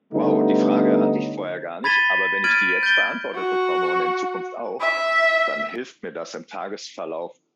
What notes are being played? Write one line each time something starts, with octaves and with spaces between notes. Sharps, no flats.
D3 G3 A3 B3 C#4 D#4
B5 G#6 A6 B6 D#7 G7
F6 G#6 A6 D7 D#7 F#7
G6 A6 D7 G7
F#4
E5